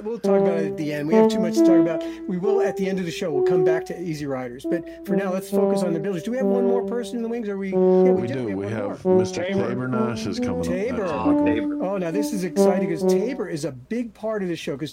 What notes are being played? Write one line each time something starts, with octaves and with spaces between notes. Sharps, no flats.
G3
A3
E4
G4
F#4
E4
G3
G3
G3
F#3
F#3
G3
A3
B3
D4
D4
G3
F#3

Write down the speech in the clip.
We'll talk about it at the end. We have too much to talk about. We will at the end of the show. We'll come back to Easy Riders, but for now, let's focus on the builders. Do we have one more person in the wings? Or we? Yeah, we, We do. We one have more. Mr. Tabor. Tabor Nash is coming Tabor. up next. Oh, Tabor. Oh, now this is exciting because Tabor is a big part of the show because